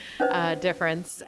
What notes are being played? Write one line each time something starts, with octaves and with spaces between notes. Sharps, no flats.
C#4 D4 B4 C5 D#5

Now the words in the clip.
uh, difference.